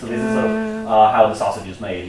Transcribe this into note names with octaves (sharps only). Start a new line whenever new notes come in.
A3